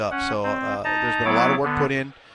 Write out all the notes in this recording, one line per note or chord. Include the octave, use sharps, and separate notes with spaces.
C#4 F#5
C4
D#4 A5 A#5
F#3 B3 E4 C#5 D6
D3 B3